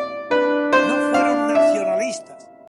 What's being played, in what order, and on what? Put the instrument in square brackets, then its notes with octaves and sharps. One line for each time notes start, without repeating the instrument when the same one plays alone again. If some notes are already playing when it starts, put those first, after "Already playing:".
Already playing: [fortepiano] D5
[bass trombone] D4 [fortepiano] B4
[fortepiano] C5
F5
E5